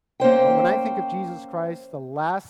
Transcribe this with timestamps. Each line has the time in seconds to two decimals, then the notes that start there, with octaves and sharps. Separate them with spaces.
0.20 A#3 C#4 C5 G5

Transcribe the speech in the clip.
but when I think of Jesus Christ, the last